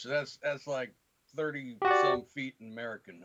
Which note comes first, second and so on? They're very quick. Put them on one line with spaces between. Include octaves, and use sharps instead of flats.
G4 F#4 F#5 D5